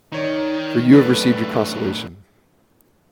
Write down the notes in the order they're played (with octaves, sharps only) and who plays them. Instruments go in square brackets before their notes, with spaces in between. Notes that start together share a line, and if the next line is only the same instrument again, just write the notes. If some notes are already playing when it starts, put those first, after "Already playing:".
[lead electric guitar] D#3 [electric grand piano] D#4 C#5 D5
[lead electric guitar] F#2 A2 [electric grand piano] A4 B4 D5